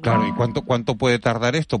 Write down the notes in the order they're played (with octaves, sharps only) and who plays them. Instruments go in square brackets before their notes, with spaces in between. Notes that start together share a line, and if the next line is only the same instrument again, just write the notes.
[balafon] F3 G3 A#3 B5